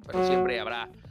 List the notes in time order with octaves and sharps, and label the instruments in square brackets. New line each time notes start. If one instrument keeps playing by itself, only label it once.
[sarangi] F#3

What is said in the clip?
Pero siempre habrá